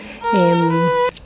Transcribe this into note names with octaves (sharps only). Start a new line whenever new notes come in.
A#4
B4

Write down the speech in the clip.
em,